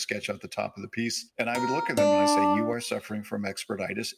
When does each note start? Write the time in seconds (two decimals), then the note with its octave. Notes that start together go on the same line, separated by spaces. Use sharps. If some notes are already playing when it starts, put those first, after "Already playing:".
1.55 A#4
1.97 D4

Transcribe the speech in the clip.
sketch out the top of the piece. And I would look at them and I say, You are suffering from expertitis.